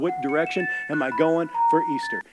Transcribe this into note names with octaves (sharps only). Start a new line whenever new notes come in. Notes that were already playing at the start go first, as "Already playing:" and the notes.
F#5
C#7
E7
A6
F#6
B5
A#5
A6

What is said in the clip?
what direction am I going for Easter?